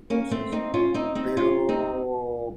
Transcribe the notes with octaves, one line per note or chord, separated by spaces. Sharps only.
A#3 C#4
A3 C4
C4 D#4
C#4 F4
C4 D#4
C4 D#4
C#4 F4
C4 D#4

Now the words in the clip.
cosas. Pero,